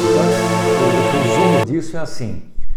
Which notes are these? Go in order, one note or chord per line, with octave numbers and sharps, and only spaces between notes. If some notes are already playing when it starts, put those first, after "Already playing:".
Already playing: A2 F3 A4
C#5